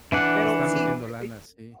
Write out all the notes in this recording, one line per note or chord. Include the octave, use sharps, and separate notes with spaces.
E3 D4 F#5